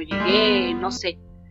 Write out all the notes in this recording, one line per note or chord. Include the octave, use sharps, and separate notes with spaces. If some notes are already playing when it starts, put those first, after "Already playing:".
G3
G#3
B3